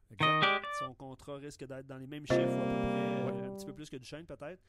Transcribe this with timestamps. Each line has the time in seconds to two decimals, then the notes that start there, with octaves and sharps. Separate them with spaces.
0.20 D#3 D#5
0.42 G#3 G4 D5
0.64 D5
2.30 C3 G3 A#3 F4 C5 D#5